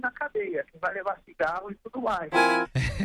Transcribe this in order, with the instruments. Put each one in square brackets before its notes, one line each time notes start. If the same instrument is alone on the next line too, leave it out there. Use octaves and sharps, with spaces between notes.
[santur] F3 C4 A#4 [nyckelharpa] E4 G#5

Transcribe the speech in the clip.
na cadeia, quem vai levar cigarro e tudo mais.